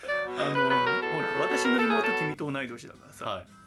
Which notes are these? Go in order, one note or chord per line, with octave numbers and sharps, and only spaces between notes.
F#3 D5
B2
E2 D#5
E2 B4
F#3 B4
B2 A#4
E2 A4
E2
F#3
B2
E2 A#4
E2 A4
F#3 G#4
A4
B2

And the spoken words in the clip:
あのほら私の妹君と同い年だからさ、はい。